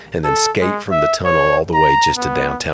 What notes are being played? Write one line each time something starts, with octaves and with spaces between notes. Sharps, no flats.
A4
G#3
E5
C#5
A#5
B3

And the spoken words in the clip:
and then skate from the tunnel all the way just to downtown.